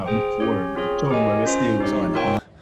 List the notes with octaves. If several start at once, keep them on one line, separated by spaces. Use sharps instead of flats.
G#4 C5 G5
C#4 G4 C#5
C4 F4 G#4 C#5
G4 A#4 D#5 G#5
C#4 F4 C5
D#4 G4 C#5
F4 A#4 C#5 G5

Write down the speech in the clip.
have nothing to worry about. Chung, we're gonna stay with So you. now, Uh,